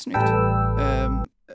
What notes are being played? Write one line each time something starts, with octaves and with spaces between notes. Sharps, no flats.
A1 G3 A4 B4 G5 E6